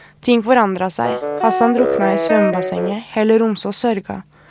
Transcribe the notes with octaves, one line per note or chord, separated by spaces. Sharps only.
B2
D3
F#4
C#2
E3
D#4
F#3
F2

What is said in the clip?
Ting forandra seg. Hassan drukna i svømmebassenget, hele Romsås sørga.